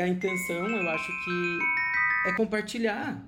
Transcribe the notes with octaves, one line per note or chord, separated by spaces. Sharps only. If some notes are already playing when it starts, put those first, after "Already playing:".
C7
C6 C#7
E6
G6 E7
D#7
C6 D7
D#7
E6 G6
D#7
B5 C#7
A#6
D#6 G6 B6
A6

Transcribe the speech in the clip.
a intenção, eu acho que é compartilhar